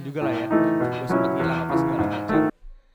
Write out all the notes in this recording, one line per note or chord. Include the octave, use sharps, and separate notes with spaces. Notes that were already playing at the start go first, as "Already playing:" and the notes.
A2
E3 A3 D#4
B2
F#3 C#4 E4
E2
C#3 E3
G#2
D#3 A3